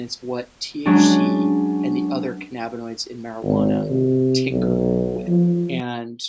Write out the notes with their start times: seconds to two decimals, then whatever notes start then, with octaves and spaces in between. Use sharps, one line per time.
0.86 F#3 G#3 C#4 D4
3.43 G#1
3.90 C3
4.51 B1
5.27 F3